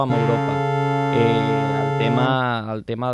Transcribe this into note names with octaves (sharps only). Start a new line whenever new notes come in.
C#3 A4 F5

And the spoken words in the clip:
amb Europa, eh, el tema, el tema